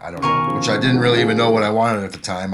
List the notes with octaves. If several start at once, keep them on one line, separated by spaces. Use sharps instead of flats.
C#3
B2 D#3 A#4 F5 G#5 C#6
C#3 F3
F3 G#3
D#4 F#4
F4 G#4